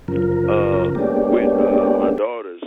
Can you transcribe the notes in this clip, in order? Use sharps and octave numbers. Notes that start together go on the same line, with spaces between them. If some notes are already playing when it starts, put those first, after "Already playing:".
F#2 C#3 F3 A#4
G#3 A#3 B3 C#4 D4 G4